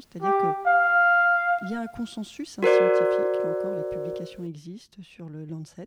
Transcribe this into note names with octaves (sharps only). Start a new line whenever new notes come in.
G4
F5
F#4 A#4 C5 D5